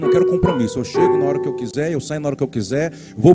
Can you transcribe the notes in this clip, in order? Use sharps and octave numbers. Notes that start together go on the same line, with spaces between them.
F#4 A#4 B4
A#4 B4 B5
F#4 G4 A4 C5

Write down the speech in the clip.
não quero compromisso. Eu chego na hora que eu quiser, eu saio na hora que eu quiser, vou